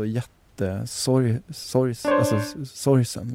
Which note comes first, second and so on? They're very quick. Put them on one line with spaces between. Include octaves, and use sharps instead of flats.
D4 C#5 C5